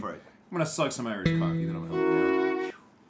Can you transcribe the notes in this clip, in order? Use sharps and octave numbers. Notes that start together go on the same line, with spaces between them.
E3
C#4 E4 F#4 A#4